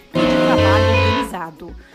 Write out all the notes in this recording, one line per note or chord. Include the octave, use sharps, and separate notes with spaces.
E2 F#3 D#4 C5
F#2 A3
A3 B4